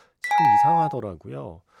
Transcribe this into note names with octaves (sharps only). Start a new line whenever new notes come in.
B6
G#5
A#5
G#5